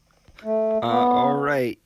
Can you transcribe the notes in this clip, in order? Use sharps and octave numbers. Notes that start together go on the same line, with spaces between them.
A3
B3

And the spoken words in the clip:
Uh, all right.